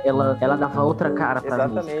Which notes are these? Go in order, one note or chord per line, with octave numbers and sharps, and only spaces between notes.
A2
G3 D4 A4 C#5
A2
G3 D4 A4 C#5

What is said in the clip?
Ela, ela dava outra cara pra Exatamente.